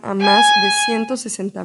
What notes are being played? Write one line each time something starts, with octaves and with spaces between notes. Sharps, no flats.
G#5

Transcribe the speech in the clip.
a más de 160